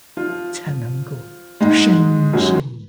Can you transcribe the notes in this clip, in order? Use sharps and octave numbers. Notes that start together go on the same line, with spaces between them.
F3 F4
G#2 G#3
F#2 F#3